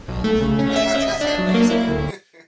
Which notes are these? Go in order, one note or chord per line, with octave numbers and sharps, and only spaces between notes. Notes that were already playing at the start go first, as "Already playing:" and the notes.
B1
A3
C#3
C#4
E5
D#5
D4
F#3
A#3
E4
D2